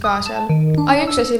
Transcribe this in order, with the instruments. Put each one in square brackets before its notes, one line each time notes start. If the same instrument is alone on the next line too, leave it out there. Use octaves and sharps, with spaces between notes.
[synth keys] D#6
A5
D#3
D4
E6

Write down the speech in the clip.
ka seal. aa, ja üks asi